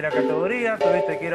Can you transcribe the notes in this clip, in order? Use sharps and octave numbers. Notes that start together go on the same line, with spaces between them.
C4 C#4 G4 A4 B4 A5
G4 G#4 C#5 D5 F5 A5